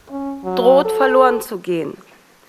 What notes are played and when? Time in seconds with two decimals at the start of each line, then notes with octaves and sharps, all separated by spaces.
0.11 C#4
0.44 F#3
0.85 A4